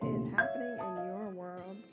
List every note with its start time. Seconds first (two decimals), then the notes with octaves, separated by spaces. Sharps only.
0.01 A#1 D#2 C3 A3 A4 C6
0.38 C#5 E5 F5 G#6
0.78 E5 A5 D#6
0.96 D#5 F5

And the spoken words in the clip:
is happening in your world,